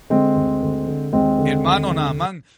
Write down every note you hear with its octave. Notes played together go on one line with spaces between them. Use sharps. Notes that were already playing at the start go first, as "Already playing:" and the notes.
D3 G#3 C4
D2
D2
D3
D#2 G#3 C4
D3
D#2
D3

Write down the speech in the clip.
Hermano Naamán,